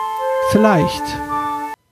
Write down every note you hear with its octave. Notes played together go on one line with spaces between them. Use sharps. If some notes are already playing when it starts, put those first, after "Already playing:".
Already playing: A4 C6
C5
A4
D4
A4 D6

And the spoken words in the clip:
vielleicht.